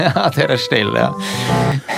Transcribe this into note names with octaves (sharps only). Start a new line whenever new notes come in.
E6
B4
C6
G3
B2
B1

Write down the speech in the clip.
an dieser Stelle. Ja.